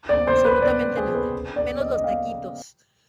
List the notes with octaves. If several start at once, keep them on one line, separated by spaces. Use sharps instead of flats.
D5
C5
B4
D5
G#4
B4
D5
D#5
D#5
F5